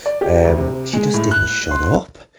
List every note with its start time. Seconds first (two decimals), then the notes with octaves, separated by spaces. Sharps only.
0.06 D5
0.21 G4
0.45 D2
0.58 C3
0.93 G#3
1.14 A2
1.31 F#6
1.71 C6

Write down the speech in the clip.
Um, she just didn't shut up.